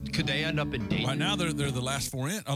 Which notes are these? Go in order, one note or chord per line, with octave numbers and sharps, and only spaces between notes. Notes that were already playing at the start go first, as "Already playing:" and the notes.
Already playing: C#2 C#3 A3
D3
D2
G3
D3 A3
D2
B2